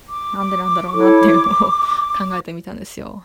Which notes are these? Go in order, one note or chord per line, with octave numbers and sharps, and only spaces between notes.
D6
D6
D6
C#6
E4 A4 C#5 D6